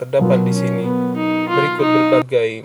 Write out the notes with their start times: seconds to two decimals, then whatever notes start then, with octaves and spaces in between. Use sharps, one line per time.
0.19 B2 F#3 A#3 B3 F4
0.52 C#4
0.84 B3
1.16 D#4
1.48 F4
1.81 D#4